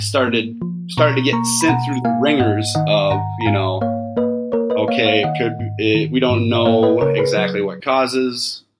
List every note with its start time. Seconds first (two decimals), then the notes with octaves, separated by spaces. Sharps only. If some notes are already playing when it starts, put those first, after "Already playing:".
Already playing: G#2
0.27 A#3
0.62 F3
0.97 B2 A#5 C#6
1.33 A#3 A#5 C#6
1.61 B5
1.68 B2 F#5 A#5
2.05 A#3 F5 G#5
2.40 G#2 D#5 F#5
2.75 D#3 D#5 F#5
3.10 G#2 F#5 A#5
3.41 A#5
3.46 G#2 F5 G#5
3.81 A#3 C#5 F5
4.17 A#3 B4 D#5
4.52 A#3 A#4 C#5
4.70 B4 D#5
4.88 A#3 C#5 F5
5.06 C#5 F5
5.23 D#3 D#5 F#5
5.59 G#2
5.95 D#3
6.30 G#2
6.55 D#5
6.65 A#3 C#5 F5
6.83 B4 D#5
7.01 C#3 A#4 C#5
7.18 G#4 B4
7.37 F#3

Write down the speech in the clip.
started started to get sent through the ringers of, you know, okay, it could it, we don't know exactly what causes